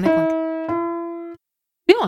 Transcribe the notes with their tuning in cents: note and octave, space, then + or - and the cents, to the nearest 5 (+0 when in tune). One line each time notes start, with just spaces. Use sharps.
E4 -40
E4 +45